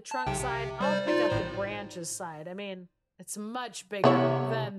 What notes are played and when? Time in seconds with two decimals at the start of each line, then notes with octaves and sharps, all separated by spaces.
0.11 A5
0.27 B1 C3 G5
0.40 C3
0.80 G3 C5 D5
1.07 D#4 F4 D5
1.30 G#1 A2 C5
4.04 C3 B3 E4 C#5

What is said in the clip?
trunk side, I'll pick up the branches side. I mean, it's much bigger than